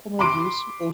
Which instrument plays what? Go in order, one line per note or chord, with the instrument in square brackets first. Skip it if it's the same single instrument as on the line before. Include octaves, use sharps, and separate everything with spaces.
[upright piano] B5 C6 D6 D7